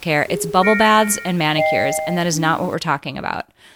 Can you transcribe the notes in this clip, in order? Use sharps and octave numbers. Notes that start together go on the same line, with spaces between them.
G4 G#4
A4 F6 A#6 C#7 D7
D#5 G5 C7
D4